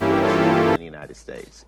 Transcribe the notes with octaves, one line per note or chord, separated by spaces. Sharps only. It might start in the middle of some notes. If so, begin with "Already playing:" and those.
Already playing: G2 E3 A#3 C#4 E4 G4
F4 A4